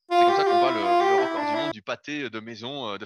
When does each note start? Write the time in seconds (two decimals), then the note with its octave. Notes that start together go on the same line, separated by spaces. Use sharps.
0.11 F4
0.30 G4
0.48 F4
0.65 E4
0.84 F4
1.01 G4
1.19 E4
1.37 D4
1.55 E4